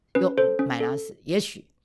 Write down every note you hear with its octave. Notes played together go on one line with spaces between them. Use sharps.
C#4 B4
A4 C5
C#4
A4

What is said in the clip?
又买拉死，也许。